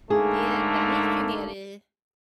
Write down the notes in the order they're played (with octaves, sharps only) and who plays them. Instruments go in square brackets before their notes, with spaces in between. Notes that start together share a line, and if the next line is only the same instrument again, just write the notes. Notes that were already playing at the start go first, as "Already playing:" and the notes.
[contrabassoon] G#2 [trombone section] D3 A3 A#3 [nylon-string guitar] G#4